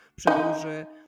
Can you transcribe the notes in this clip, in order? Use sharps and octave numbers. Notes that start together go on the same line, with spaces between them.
D#4 D#5